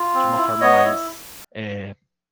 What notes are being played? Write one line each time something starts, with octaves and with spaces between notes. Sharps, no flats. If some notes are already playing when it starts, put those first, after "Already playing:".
Already playing: F4
C4
E4
B3 C#5 D#5
E4